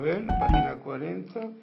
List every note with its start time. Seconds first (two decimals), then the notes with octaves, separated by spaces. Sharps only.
0.29 F3 F#5
0.41 G#5
0.49 D#3
0.54 F#5